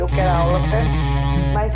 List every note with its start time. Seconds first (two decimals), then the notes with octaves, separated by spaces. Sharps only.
0.12 C#3
0.21 D#3
0.28 C#3
0.34 D#3
0.41 C#3
0.50 D#3
0.57 C#3
0.63 D#3
0.71 C#3
0.79 D#3
0.86 C#3
0.93 D#3
1.01 C#3